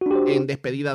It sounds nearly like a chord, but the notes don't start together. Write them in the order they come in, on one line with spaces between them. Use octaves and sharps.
F#4 D4 G4 C5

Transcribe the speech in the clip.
en despedida